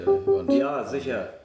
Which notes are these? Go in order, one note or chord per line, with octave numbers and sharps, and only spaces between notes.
G4
G4
C#4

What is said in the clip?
äh, Und, Ja, sicher.